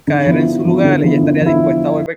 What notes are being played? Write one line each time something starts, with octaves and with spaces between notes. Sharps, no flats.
D3
F3 B3 E4
D3
F3 B3 E4
D3
F3 B3 E4
D3
F3 B3 E4